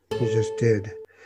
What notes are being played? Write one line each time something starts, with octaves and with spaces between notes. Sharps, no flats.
A4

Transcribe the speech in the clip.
You just did.